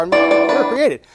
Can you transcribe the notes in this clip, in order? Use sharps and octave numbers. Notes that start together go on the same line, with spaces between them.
E3 D5
D5
D4 B4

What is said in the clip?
and we are created."